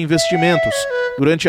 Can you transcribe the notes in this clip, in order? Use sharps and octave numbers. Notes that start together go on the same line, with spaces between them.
E5
F#5
E5
C#5
B4